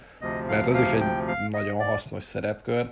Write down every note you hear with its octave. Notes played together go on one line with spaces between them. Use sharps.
D2 C3 F3 D#5
F5
F5
G5
F5
D#5
D5